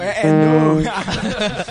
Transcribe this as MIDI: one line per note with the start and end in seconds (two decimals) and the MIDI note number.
0.23 0.81 51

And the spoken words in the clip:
Eh, eh, no.